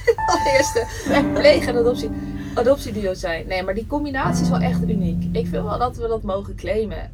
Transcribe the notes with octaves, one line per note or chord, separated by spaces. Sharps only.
A5
G2 C#3 G3
G2 D3 F3 B3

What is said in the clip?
Allereerste pleeg- en adoptie. Adoptieduo zijn. Nee, maar die combinatie is wel echt uniek. Ik vind wel dat we dat mogen claimen.